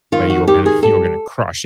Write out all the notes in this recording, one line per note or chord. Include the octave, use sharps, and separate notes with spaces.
D#3 F4
F#4
D#3 G4
G#4
G3 A4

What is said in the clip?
where you're gonna you're gonna crush